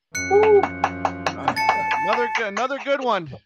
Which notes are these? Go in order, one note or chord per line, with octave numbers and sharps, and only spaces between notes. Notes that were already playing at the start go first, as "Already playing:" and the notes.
F#2 F3 F#6 C#7
A5 A6 C#7